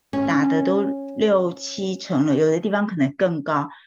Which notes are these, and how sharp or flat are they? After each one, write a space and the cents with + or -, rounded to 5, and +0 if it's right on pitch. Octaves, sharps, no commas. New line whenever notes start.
C#4 -10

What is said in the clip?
打的都六七成了，有的地方可能更高。